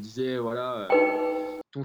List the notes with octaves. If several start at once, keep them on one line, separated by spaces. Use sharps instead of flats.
D#4 B4 G5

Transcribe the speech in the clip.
disait, voilà, euh, ton